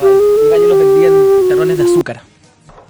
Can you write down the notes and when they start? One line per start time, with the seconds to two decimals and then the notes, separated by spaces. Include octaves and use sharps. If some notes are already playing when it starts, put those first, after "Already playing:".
0.02 G4
0.20 G#4
0.37 A4
0.55 G#4
0.72 G4
1.41 F#4
1.77 F4